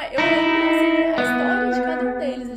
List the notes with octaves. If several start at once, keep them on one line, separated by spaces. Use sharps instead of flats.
D#4 E4
B3